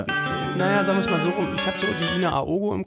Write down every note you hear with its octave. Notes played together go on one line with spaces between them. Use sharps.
D3 G4
C4
D3
C#4
G3
A#3
G3 G#4
C#4
G3
D4 C#5
F#3
C#5
B3
D5
F#3 C#5